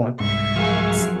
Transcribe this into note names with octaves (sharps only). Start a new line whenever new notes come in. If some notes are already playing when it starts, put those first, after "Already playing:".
C2 G#2 E5 C#6
F3 F#3 G#4 A#4 F5